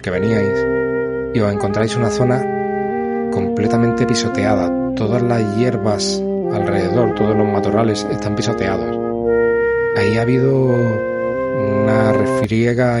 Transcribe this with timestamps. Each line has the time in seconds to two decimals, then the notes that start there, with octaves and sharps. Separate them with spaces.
0.10 C3 A#4
1.51 G#3 G#4
1.60 G4
1.69 G#4
1.86 G#4
2.20 G4
2.91 A#3
3.61 F4
4.32 C4
5.02 G3 F4
6.42 F3 G4
6.50 G#4
6.57 G4
6.65 G#4
6.73 G4
6.80 G#4
6.88 G4
6.95 G#4
7.02 G4
7.11 G#2 G#4
7.18 G4
7.25 G#4
7.33 G4
7.83 G#4
8.54 A#2
9.23 A#4
9.93 A#2
10.64 C5
11.34 C3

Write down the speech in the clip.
que veníais y os encontráis una zona completamente pisoteada. Todas las hierbas alrededor, todos los matorrales están pisoteados. Ahí ha habido una refriega